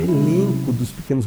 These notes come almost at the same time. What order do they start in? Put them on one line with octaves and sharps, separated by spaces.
C#4 E4 G#3 C3 F#3